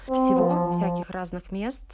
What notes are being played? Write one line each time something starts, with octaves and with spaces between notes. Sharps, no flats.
C4
F3
F3